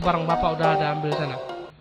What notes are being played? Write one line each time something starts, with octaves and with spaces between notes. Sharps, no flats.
B3 D4 C5
B3 D#4 F#5
G3 D5 G5
F#4 C5 E5
F4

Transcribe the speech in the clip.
barang bapak udah ada ambil sana